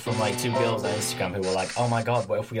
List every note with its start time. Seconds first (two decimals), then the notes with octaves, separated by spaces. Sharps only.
0.06 B2 A3 D4
0.53 C5 E5 A#5
0.85 E3 C4 A4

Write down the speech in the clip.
from like two girls on Instagram who were like, oh my god, what if we